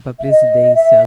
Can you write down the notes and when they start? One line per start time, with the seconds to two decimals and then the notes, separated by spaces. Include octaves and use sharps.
0.20 E5
0.29 D#5
0.74 E5